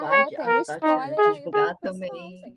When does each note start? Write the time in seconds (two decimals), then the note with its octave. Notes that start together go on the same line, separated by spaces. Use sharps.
0.11 C#5
0.47 A#4
0.83 D#4
1.18 G#4
1.54 G#4